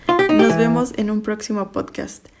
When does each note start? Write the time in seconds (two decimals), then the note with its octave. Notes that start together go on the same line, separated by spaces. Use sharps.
0.09 F4
0.19 G4
0.29 D#4
0.39 G4
0.49 E3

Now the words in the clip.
Nos vemos en un próximo podcast.